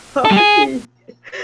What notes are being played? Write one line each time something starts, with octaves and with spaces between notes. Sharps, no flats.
A4
G3
G#4